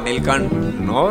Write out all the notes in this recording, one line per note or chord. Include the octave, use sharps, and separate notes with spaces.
D2
C#2 A#2 G3
G#2 B2 E3 G3
A1 F#2